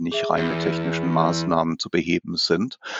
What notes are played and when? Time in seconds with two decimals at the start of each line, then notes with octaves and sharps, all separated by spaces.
0.12 G#4 E5
0.38 E2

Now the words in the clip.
nicht rein mit technischen Maßnahmen zu beheben sind